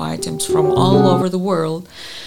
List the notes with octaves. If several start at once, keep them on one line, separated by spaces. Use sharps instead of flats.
G4
F#4 G4
C#5
C3
G3 C#4 G#4 A4 F#5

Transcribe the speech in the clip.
items from all over the world